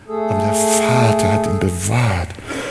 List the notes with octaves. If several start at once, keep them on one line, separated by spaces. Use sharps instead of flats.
A3 G#4 A4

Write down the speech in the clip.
aber der Vater hat ihn bewahrt.